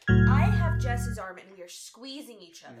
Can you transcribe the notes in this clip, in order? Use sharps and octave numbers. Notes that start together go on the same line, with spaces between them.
C2 A2 F#3 F6 G#6